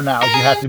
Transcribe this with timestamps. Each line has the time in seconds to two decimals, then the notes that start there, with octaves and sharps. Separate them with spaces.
0.23 A#4
0.34 G#4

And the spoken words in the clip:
now. You have to